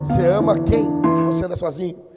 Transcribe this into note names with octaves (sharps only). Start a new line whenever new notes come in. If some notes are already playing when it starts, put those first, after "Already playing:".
Already playing: E2 D3
B3 F5
E3
D4
E3 C6